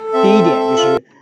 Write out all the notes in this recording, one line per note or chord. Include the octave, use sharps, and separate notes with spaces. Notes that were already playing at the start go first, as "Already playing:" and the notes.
Already playing: A4
C4 E5
A4
F4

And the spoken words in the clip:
第一点就是